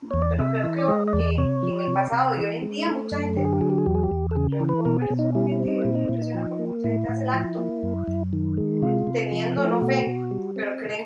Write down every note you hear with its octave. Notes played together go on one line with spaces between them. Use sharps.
E2 C#5
D5
C3 E5
E3
D5
G#3 D#5
D#5
E2 D5
C3 C#5
F3
C3
C3
E3
G#3
A3
F#2
D3 G4
G#4
G4
F#3 G#4
G4
G#4
E2 G4
G#4
G4
E2
A4
C#3 G#4
A#4
E3
B4
B2 A#4
G#4
B2
D#4
G3 E4
E4
C4
D#4
A#2 E4
D#4
A#2 E4
D#4
F3
A#3
A2 E4
A2
F3
A#3
F#2
F#2
D#3
G#3
C3 F4
C3
F3
A3
E4
F4
B2 F#4
B2
G3
C4